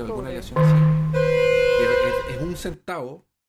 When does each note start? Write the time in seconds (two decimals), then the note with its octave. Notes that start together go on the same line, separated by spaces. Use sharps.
0.56 D#3
1.14 B4 C5